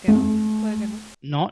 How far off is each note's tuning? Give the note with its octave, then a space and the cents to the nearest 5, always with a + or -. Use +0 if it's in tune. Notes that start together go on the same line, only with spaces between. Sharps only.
A3 -35